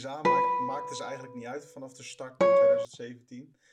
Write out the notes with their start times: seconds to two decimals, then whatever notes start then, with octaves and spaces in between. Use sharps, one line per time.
0.25 B4
2.41 C#5